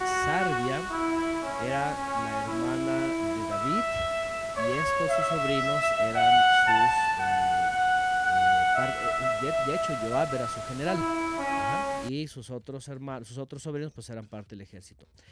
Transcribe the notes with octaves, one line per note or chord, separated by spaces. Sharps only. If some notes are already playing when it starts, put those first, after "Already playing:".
Already playing: F#4
F#4
E4
C#4
C#4
E4
E5
C#5
E5
F#5
A5
F#5
F#5
F#5
E5
E4
C#4